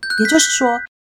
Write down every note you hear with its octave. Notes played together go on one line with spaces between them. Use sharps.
G6
F#6
G6
B6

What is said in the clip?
也就是说，